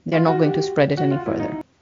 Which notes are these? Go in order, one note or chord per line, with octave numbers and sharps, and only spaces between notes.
F4
F#4
G4
F#4
F4
E4
D#4